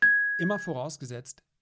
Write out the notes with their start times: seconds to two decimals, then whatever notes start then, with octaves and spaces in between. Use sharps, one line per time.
0.02 G#6